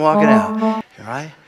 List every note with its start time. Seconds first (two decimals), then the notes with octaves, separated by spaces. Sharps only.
0.14 G#3
0.24 A3
0.61 A3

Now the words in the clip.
walking out. Right?